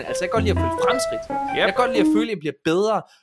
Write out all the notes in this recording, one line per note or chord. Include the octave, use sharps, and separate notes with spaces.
C5
F2
E4
B4
E5
C#4
G5
C5
D#4